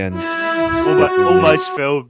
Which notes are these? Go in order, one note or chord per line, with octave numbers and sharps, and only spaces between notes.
E4
F#4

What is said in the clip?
end. Almost, Yeah, almost Phil.